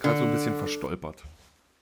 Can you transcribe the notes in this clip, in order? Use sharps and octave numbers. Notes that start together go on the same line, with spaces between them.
D3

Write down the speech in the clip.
gerade so ein bisschen verstolpert.